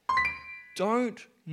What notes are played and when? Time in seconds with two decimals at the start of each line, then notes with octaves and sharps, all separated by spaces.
0.09 C6
0.17 B6
0.25 D7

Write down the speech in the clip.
don't